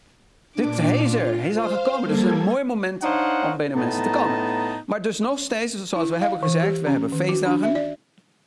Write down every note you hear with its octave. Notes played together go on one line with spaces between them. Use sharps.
A#2 D4 D6
F4
C5 F5
G3 A#3 A4 G#6
D4 D#4 C5 C#5 F5 F#5
A2 B3 D#4 A5 A#5
E4
F5
E3
G4
C#4
D#3
F#4
D4
E5
D5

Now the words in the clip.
Dit, is er, hij is al gekomen. Dus het is een mooi moment om bij de mensen te komen. Maar dus nog steeds, zoals we hebben gezegd, we hebben feestdagen.